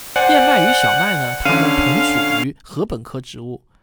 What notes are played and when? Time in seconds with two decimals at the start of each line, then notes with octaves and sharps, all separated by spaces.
0.16 C5 D5 F#5 G#5
1.45 D3 C#4 F5 D#7